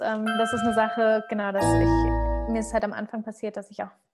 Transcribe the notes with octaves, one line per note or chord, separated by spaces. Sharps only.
F5 E6 G6
A1 B3 E4 D5 G#5 A#5